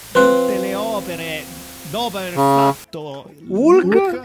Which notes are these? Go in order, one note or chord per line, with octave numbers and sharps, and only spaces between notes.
F3 C4 B4 C6 F#6
C#3